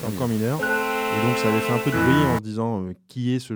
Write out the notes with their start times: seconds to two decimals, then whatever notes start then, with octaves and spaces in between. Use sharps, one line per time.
0.59 A3 C4 C5 F#6
1.92 F2 E3 F#6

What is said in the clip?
Encore, mineur. Et donc ça avait fait un peu de bruit en se disant qui est ce